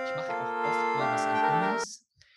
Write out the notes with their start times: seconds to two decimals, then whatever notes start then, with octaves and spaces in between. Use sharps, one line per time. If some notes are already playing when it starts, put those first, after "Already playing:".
Already playing: C4 F5
0.28 A#3 F4 A4
0.63 F5
0.99 A3 D4 G4
1.34 G5
1.42 A#4
1.52 A4
1.61 A#4